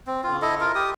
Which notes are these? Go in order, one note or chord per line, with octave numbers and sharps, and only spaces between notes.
C4
F4
E4 A4 D#5
F4 A#4
G4 D#6